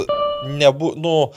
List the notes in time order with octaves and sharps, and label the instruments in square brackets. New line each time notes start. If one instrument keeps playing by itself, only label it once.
[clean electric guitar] D5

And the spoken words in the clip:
nebu, nu,